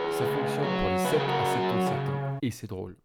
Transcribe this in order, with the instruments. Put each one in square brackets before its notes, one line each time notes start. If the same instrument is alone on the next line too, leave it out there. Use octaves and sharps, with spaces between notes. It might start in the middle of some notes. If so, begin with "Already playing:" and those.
Already playing: [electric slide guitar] G#4 B4
C#3
F#3
C#3 B4
A#4
G#4
F#4 A#4
F#3
C#3